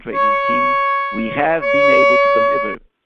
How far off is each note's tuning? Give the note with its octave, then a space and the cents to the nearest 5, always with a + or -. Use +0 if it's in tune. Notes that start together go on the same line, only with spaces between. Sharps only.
C#5 +5
C#5 +25